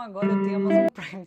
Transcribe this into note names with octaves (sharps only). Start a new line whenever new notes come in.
G3
E4